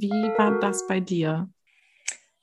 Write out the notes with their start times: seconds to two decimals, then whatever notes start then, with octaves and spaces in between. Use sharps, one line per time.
0.11 F5
0.23 A4
0.35 A#4
0.47 F#4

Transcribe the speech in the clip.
Wie war das bei dir?